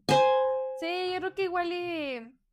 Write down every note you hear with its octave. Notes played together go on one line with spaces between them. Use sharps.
C5 G#5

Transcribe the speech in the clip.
que- Sí, yo creo que igual y...